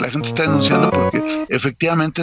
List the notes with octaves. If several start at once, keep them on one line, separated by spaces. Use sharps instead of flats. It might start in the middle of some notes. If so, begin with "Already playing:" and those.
A#2
G#2 C#4
F#3 A3 F4 D#5 D6
F#2 B4 C#5
D#4